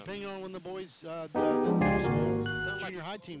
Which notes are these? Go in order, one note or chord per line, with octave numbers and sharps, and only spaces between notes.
B3 D#4 G4 G#4
F3 G#3 D4
C#2 F4 G4 D5 G#5 C7
G#1 A#3 F#4 A#4
F#6